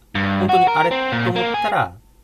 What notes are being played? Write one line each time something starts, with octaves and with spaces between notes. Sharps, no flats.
G2
F#4
A#4
C4
A#2
A#3
G#4